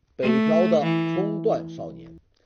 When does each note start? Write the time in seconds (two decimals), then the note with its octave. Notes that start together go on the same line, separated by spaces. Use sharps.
0.22 A3
0.82 E3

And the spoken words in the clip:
北漂的冲段少年，